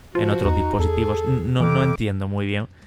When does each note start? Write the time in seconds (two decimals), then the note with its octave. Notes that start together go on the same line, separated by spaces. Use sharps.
0.15 F3 F4 F#4
0.45 E2 D#4
0.79 E2 G#4 A4
1.60 F2 E3 D6